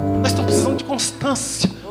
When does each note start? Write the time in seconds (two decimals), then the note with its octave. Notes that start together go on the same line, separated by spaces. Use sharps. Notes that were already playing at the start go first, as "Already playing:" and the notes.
Already playing: G2 D3 G3
0.45 E3 G#3 C#4 F4 G#4